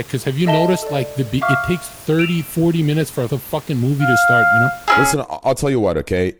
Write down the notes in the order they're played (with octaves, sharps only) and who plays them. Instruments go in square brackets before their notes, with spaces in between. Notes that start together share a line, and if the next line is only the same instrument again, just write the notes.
[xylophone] A4 D#5 E5 A5 E7 G7
A4 D5
E5 F5 C#6 D6 F6
E6 D7 E7 F7
[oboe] F5
[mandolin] C#4 E4 G#4